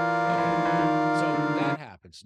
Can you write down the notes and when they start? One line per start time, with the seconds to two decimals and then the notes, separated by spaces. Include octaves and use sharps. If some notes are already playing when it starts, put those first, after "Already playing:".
Already playing: E3 F4 A#4 D5 F5
0.25 F3
0.38 E3
0.52 D#3
0.65 E3
0.79 D#3
1.34 D3
1.61 C#3